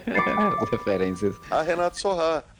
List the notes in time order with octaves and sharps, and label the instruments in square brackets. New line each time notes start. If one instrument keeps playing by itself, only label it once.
[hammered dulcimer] B5 D6 [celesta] A6 C7 C#7